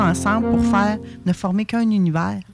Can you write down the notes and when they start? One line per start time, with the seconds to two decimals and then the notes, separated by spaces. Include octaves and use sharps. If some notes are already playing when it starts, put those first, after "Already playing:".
Already playing: F2 C3
0.40 A#3